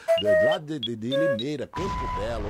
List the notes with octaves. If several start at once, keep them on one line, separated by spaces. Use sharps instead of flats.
E5
D#5
C#5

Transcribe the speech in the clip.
de, lá de, de, de Limeira, Campo Belo.